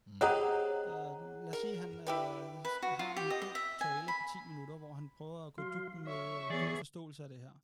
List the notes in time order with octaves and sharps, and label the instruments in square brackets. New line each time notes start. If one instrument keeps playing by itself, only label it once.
[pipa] C4 G4 D#5 [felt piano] G#4 F#6 [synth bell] C#5 F#5 A#5
[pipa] A#4
E4 G4 B4
[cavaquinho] B4
F#4
F4
G4
D#5
D#5
E5
G#5
B5
[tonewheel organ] F#3 F5 C6
[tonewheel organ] C#5 [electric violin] E5 C#6
[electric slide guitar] E3 D5 [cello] B3 G#4